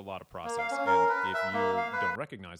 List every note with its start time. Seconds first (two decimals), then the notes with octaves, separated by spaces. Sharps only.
0.44 A#3
0.58 F5
0.71 C#4
0.86 A#4
1.09 B4
1.34 E5
1.53 A#3
1.77 F5
1.93 B4